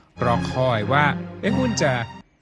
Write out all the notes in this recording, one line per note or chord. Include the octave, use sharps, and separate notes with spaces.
F2 C#3 F3 G#5
G2 F3
F2 C3 G3 A#5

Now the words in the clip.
รอคอยว่าเอ้หุ้นจะ